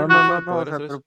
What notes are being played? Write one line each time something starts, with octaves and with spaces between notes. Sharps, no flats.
F#4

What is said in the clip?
No, el lujo no, de no, o poder sea, hacer pero eso.